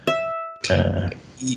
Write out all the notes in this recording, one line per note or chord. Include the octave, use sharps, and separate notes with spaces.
E5